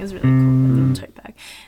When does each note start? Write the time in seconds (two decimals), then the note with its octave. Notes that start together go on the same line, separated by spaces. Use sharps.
0.24 C3